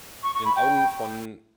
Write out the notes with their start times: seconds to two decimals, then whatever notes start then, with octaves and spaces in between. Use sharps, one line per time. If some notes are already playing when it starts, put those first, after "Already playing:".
0.23 C#6
0.34 C#6
0.45 B5
0.56 G5